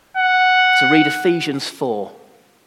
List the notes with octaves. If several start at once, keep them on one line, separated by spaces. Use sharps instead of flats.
F#5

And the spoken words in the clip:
to read Ephesians 4